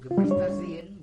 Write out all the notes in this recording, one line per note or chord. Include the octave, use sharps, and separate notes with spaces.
F4
G3
D4
C#5